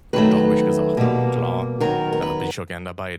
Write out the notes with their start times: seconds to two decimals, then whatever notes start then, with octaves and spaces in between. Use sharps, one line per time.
0.13 D#3 F#3 A3 B4
0.97 B2 G3 A#3
1.80 D#3 F#3 B3 A#4
2.13 A#4
2.22 B4